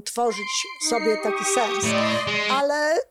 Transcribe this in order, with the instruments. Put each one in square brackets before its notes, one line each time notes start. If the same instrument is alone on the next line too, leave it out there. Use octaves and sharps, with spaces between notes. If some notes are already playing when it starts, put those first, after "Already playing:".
[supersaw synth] C6 C7 D7
D#4 C7 C#7
G4 C#6 D#6
[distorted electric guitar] A2 [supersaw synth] D5 D#5 C6
[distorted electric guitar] G#3 [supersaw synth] C6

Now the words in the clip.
tworzyć sobie taki sens. Ale